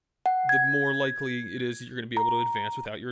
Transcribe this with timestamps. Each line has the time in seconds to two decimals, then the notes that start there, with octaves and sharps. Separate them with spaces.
0.26 F#5
0.49 G#6
2.17 A#5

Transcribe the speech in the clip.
the more likely it is that you're going to be able to advance without your